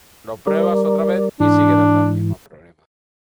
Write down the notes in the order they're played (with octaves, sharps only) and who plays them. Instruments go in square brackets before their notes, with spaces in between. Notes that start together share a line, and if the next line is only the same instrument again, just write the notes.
[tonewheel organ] G3 A#4 D5
[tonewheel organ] G#2 E3 [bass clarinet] D4